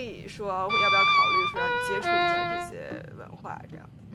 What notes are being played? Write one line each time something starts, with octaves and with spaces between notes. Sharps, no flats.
D6
B4
F4